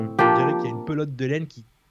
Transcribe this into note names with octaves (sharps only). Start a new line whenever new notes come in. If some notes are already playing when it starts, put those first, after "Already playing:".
Already playing: A2 C4
F3 A#3 D4 G4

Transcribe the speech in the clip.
on dirait qu'il y a une pelote de laine qui,